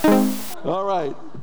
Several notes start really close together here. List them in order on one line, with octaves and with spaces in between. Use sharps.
D#4 G#3 C4